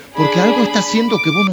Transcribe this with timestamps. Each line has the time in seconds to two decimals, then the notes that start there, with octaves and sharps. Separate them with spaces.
0.16 D4 G#4 B5
0.63 B5
1.10 D6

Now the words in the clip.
porque algo está haciendo que vos no